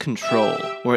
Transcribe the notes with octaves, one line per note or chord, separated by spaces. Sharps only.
G4 E5